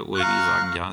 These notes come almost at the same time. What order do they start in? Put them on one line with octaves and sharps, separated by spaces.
F#6 C#6 F5 A#5 F6